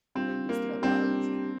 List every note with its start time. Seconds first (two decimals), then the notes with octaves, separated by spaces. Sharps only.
0.15 G3 C4 D4 F4
0.49 A#3
0.82 G3 C4 D4 G4